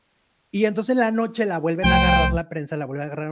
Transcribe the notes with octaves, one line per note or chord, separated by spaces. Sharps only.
C2 F3 A3 C5 G5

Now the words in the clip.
Y entonces en la noche la vuelven a agarrar la prensa, la vuelve a agarrar